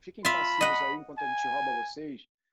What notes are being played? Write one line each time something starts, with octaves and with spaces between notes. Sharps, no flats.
F4 E5 B5
D#5 F#5
G#5